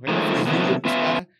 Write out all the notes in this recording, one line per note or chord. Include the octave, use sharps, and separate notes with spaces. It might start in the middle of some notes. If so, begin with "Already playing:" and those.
D#3 F3 G#3 A3
C3 D#3 F#3 A3 B3
B3 C#4 F4 E5